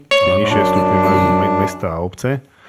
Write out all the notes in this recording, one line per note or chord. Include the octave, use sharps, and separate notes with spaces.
C#5
F#2 D4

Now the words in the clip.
Tie ano. nižšie stupne majú mesta a obce,